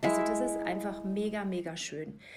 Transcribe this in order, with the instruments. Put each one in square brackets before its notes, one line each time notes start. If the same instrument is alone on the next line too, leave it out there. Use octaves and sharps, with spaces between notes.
[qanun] G#3 E4 E5